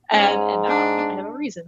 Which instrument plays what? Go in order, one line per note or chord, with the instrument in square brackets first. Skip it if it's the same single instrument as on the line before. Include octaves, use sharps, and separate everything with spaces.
[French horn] G#2 [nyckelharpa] C#4
[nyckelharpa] D4